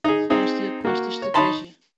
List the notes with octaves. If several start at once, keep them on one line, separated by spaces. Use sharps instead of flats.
D#4 G#4
C4 D#4 G#4
A#3 F#4
C#5
D#4 C#5 A5 B5 C6